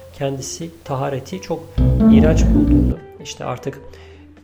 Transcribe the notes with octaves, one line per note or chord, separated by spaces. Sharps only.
B1
A3
E2
G#1
A1
D4
B1